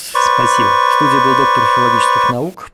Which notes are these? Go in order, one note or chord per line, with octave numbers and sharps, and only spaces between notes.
B4 C5 D5 C#6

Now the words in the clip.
Спасибо. в студии был доктор филологических наук,